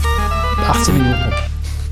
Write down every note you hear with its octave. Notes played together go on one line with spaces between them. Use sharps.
A#4
G#3
E5
B4
G#3
A#3
F#2
G4
F5
D5